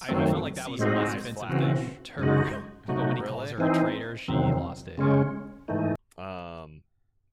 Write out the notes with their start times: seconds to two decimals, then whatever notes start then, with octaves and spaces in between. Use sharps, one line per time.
0.09 F#2 D#3 F#3 A3 C4
0.79 A2 G#3 C4 D#4 F#4
1.49 C#3 E3 C4 F#4
2.18 F#2 C#3 G#3 D#4 F#4
2.88 C3 F#3 A3 D#4 F#4
3.58 E3 C4 D#4
4.28 E2 C3 D#3 F#3 C4
4.97 C#3 G#3 C#4
5.68 G#2 E3 A3 D#4